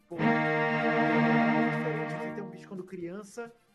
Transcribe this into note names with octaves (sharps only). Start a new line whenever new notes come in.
D#3 A#3